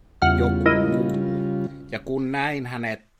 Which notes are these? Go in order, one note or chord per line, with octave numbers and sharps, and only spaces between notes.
E2 C#3 G3 F4 F#5 F6
E4 A#4 D#5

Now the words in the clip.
joku muu. Ja kun näin hänet